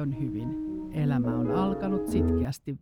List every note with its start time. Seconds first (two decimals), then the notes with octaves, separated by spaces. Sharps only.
0.11 D#4
0.39 D#4
0.67 F#3
0.96 B3
1.23 D#4 A4 C#5
1.44 G#4 B4
1.52 C#3
1.66 F#4 A4
1.80 D#4
1.87 G#4
2.08 E2 G#4
2.16 A4
2.25 G#4